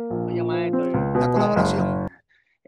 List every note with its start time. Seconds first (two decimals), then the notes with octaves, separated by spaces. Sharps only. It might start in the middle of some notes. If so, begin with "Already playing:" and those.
Already playing: A#3
0.10 A#1
0.31 A#2
0.52 F3
0.73 C4
0.94 C#2
1.15 B2
1.36 G#3
1.56 F#1
1.78 F#1